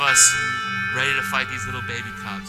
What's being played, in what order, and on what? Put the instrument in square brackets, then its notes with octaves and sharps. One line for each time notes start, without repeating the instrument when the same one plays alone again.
[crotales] E6 F6 G6 A6 C#7 D#7